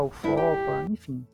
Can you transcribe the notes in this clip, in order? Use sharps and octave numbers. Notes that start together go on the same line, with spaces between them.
G2 D4 E4
G4 G5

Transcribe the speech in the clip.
o FOPA, enfim.